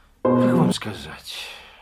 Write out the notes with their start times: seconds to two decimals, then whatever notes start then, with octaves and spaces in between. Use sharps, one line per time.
0.25 B2 C5
0.53 F#3